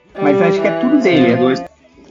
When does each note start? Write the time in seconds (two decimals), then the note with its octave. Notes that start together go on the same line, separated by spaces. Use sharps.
0.16 G3
0.60 E3
1.03 F3